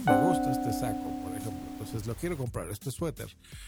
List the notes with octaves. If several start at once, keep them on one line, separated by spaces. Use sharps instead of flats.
C4 D4 F#5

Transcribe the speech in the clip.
Me gusta este saco, por ejemplo, entonces lo quiero comprar, este suéter.